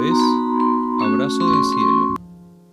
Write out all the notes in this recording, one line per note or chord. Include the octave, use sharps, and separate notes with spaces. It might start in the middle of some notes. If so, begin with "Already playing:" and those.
Already playing: B3 D#4 F#4 C6
A#5
B5
C6
A3 C#4 F#4 C#6
C6
C#6
C6
C6
C#6